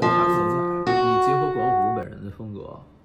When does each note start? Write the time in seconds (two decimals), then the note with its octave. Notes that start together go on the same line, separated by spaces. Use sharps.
0.02 F3
0.87 F#4